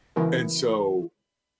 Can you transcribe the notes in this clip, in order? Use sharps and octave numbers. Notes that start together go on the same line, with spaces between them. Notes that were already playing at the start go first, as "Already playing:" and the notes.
C#3 E3 B3 E4 A#4